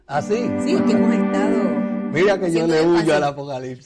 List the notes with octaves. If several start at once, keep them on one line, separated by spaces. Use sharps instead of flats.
G3 A#3 B3 D4 G4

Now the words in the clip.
¿Ah, sí? Sí, que hemos estado Mira que yo le huyo al apocalipsis.